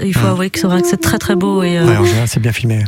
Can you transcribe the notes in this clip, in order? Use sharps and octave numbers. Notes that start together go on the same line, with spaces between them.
D4
E4
F4
E4
F4
D4
G4
F4
F4
F4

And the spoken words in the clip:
Il faut avouer que c'est vrai que c'est très très beau et euh, Ouais, en général, c'est bien filmé.